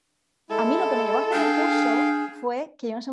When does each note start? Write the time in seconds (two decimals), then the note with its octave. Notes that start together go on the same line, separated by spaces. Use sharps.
0.50 G#3 E4 A4
1.33 D4 G#4 F5 G5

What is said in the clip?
A mí lo que me llevó a hacer el curso fue que yo en ese